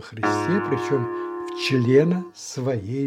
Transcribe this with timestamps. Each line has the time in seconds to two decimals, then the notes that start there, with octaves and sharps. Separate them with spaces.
0.23 G#2 F4